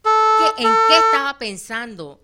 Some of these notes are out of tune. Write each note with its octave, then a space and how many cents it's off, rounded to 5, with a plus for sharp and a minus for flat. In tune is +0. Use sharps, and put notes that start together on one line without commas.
A4 -10
A4 +30